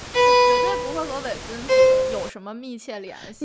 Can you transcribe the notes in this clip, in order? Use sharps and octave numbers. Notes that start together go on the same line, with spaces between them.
B4
C5